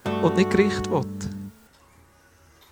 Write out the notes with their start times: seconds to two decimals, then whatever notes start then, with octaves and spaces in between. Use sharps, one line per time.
0.06 G2 A3 F#4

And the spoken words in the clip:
und nicht Gericht will.